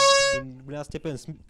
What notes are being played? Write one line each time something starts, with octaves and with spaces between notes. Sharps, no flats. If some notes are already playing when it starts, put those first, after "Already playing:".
Already playing: C#5